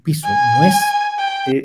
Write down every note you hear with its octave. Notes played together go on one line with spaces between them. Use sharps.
G#5
G5